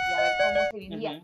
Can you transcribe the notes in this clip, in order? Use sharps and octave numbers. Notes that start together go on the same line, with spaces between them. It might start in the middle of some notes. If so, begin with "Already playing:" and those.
Already playing: F#5
D#5
D5
D5